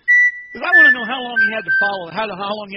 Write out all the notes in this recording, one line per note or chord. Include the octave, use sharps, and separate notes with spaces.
B6
A6
G6
G6